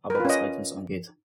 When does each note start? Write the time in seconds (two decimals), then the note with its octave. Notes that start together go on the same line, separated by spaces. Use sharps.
0.10 A#4
0.15 B4
0.20 F4
0.25 C#4
0.30 D#5